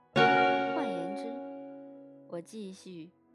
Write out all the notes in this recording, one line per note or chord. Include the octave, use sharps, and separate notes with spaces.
C#4 F#4 A#4